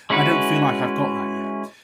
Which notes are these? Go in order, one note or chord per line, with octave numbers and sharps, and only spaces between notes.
G#3 C#4 E4 F#4 B4